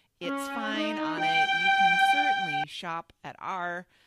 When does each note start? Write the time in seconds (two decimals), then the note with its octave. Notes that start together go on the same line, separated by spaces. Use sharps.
0.25 C#4
0.75 D#4
1.20 G5